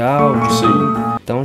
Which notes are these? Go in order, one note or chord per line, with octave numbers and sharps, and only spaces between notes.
A3 C#6
A#2
C#6
A3
A3 D#6
A3
A#2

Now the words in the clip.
áudio e tudo. Então